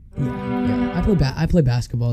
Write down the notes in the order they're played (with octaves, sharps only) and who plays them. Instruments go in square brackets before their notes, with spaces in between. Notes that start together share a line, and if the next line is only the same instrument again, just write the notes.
[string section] G3 B3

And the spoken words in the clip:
yeah, yeah. I play ba- I play basketball.